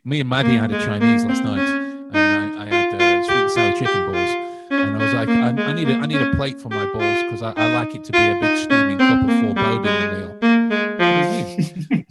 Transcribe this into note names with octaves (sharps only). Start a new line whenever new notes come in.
A#3
G#3
A#3
C4
C#4
D#4
F4
F4
G4
F4
G4
F4
C#4
C#4
A#3
G#3
A#3
C#4
G4
F4
D#4
F4
D#4
C#4
C4
A#3
G3
G#3
A#3
G#3
F3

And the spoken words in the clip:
me and Maddie had a Chinese last night, and I, I had uh, sweet and sour chicken balls, and I was like, I, I need a I need a plate for my balls because I, I like it to be a big steaming cup of foreboding the meal. What do you mean?